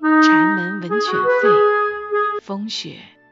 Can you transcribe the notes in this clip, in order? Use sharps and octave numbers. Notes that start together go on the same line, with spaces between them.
D#4
G#4
F#4
B4
G#4
G#4